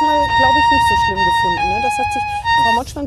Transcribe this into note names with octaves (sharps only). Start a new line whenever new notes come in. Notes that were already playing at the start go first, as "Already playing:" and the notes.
Already playing: A#5
A#5
A#5
G#5
A#5